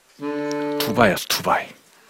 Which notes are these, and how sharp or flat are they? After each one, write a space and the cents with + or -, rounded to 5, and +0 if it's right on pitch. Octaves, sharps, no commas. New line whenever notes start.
D3 -5